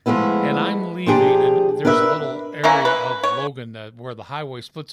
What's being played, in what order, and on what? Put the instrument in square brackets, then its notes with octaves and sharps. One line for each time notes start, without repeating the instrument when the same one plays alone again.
[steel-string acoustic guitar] F3 G#3 A3 B3 E4
F3 D4 G4 G#4 A5 A#5
D4 A#4 B4 E5
[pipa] E3 A#3 C#4 E4
B4
C#5